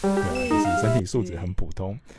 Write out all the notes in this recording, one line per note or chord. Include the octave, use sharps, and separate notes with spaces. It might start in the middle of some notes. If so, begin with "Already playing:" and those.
G3
G4
E7
D#4
F5
E4